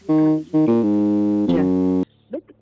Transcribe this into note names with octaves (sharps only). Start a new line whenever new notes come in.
D#3
D#3
A#2
G#2
F2
F#2